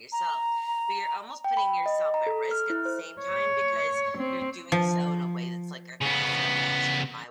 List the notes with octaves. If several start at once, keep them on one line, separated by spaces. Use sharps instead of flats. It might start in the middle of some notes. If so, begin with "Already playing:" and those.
A#5
G5
B5
D#5
A#5
A4
F6
E4
C5
C#5
C4
F3
C#3 B3